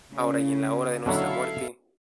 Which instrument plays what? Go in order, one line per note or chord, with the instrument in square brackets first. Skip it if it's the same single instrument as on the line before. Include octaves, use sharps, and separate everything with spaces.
[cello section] C#3
[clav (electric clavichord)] B2 D3 F#3 [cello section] E4 A4 F5